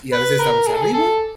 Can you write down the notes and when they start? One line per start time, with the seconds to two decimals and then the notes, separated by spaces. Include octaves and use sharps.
0.12 B4
0.39 A#4
0.67 G#4
0.74 A4
0.82 G#4
0.94 A4